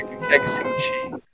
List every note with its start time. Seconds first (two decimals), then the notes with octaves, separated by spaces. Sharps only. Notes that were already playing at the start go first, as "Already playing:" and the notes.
Already playing: B2 G#3 C4
0.20 B4
0.62 C5